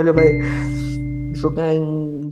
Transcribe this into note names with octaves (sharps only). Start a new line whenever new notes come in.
A1 C3 D4 C7